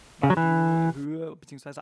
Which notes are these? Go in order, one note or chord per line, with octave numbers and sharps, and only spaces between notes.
C#3
F#3
E3